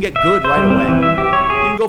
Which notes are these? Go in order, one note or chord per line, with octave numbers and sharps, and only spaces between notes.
E5
C5
G3
C4
E3
E5
G4
C#5
G#4